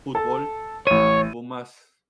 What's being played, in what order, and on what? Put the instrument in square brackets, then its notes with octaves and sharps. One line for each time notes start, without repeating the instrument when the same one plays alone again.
[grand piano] A4 A5
[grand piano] A1 D#7 [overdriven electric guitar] C#5